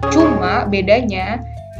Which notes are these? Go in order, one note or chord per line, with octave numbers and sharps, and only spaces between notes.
C#4 G#4
G#3 C#5